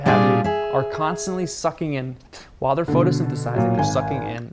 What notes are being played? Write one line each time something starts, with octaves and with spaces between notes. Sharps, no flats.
A#2 G3 D4 F4 G4 G#4
G#4 E5
B2 D3
A#2 F#3
G#1 G#5